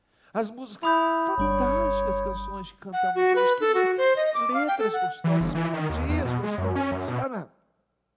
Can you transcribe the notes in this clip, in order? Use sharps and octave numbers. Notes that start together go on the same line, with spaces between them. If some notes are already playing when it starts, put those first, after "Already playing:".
E4 B5 D#6 G6
G1 G3 D4 C#5
F#5
F#4
B4
A4
F#4
C5
D#5
D6
F5
G5
A4
F#5
E3
G1
E3
D#3
D#2
E2
B2
G#3
F#2
C#4
F#2
B2